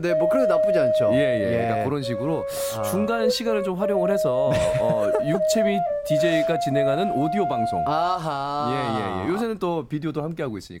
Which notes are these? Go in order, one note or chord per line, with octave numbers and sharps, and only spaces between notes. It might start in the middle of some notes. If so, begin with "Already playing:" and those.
D#5
D5
F5
C#5
B4
C5
C#5
D5
D#5
E5
D#5
E5
F5
D5
D5
D#5
E5
F5
E5
F5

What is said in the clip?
네, 뭐, 그래도 나쁘지 않죠. 예, 예. 그러니까 그런 식으로 아. 중간 시간을 좀 활용을 해서 어, 육체미 DJ가 진행하는 오디오 방송. 아하. 예, 예, 예. 요새는 또 비디오도 함께 하고 있으니까.